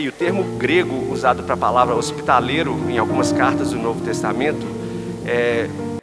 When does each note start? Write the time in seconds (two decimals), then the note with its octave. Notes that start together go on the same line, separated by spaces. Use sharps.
0.20 A#4
0.26 A#2 A4
0.40 F3
0.55 C2
0.68 C2 G4
0.83 A#2 F4
0.93 F4
0.97 C2 G4
1.11 F3 A4
1.26 F1
1.40 F3
1.54 F3
1.68 F2
1.83 D3 A#4
1.96 D#3 A4
2.10 D#3
2.25 F1
2.39 C3
2.53 D#3
2.67 D#3
2.81 G2 F4
2.96 G2 F4
3.09 A1 D#4
3.18 D4
3.23 G2 D#4
3.38 G2
3.52 A1
3.66 C2
3.81 C2
3.94 F3
4.01 F4
4.08 C3 D#4
4.23 F3 A3
4.37 C2 A3
4.44 C4
4.51 A2 A#3
4.65 A2
4.72 A3
4.79 F3
4.94 F3
5.07 F3
5.22 A1
5.36 D3
5.50 G2
5.64 D3
5.79 A#3